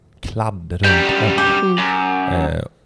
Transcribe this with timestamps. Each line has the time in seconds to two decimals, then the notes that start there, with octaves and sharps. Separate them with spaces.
0.84 F#2 G3 G5
1.38 G4
1.79 F#2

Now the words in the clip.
kladd runt om. Mm. Eh,